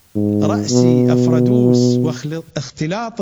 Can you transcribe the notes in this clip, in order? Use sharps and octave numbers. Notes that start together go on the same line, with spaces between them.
G#2
B2